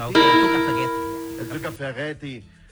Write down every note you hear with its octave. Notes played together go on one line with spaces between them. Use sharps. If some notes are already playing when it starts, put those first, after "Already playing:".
E4 A#4